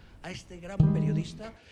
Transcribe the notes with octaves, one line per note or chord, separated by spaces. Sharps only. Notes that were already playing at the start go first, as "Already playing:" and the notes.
D#3 G3 G#3